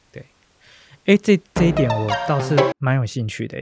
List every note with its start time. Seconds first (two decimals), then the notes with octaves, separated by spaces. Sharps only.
1.56 A#1 D3
1.77 D#5
1.90 A5
2.09 C#5 F5 A#5 G6
2.39 C3
2.57 E4 G4 C5 C#5 G#5 B5